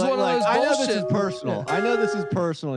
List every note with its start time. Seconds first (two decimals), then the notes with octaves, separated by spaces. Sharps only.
0.15 G#5
0.41 D#5
1.00 F#4
1.68 F4 G4 G#4 F5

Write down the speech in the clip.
Like- one of like, those I know this is personal. Yeah. I know this is personal